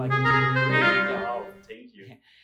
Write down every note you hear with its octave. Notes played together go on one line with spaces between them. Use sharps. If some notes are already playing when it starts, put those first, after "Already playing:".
Already playing: C3
G#4
A#4
C3 G#4
C5
G3 D#4
F4